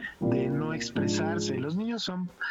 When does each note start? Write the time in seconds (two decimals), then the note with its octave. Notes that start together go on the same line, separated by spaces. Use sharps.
0.21 C2 A#2 G3 A#3 F4
0.95 G#2 F3 G#3 D4